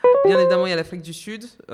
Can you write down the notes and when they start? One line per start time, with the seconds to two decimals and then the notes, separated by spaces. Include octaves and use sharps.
0.04 B4
0.15 C#5
0.25 G4
0.35 C5